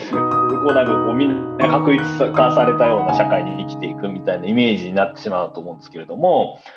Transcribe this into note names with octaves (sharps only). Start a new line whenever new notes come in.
B2 B3 D#4 D#6
D#6
D#6
F#6
B2 B3 D#4 D#6
D#3 B3 D#4 C#6
F#6
D#3 B3 D#4 D#6
D#6
B5
F#5
C#3 G#3 D#4 G#5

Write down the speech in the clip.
でこうなんかこうみんな確一化されたような社会に生きていくみたいなイメージになってしまうと思うんですけれども